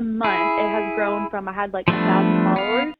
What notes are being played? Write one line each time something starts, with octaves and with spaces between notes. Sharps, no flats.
E4 G#4
F3 G3 A3 B3 D4
B3 F5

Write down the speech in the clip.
month it has grown from i had like a thousand followers